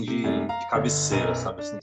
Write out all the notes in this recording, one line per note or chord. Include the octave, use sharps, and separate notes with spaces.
C3
F#2 C3 G3 A3
F5 A#5
G1 D3
B1 F#2 A#4 B4 D#5 D#7
D4